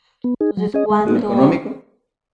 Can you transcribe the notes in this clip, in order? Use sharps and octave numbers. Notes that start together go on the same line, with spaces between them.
B3
D#4 G#4
F#3
C#4 G#4 D#5
G#3
B3 D#4 F#4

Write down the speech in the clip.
Entonces, ¿En cuando... lo económico?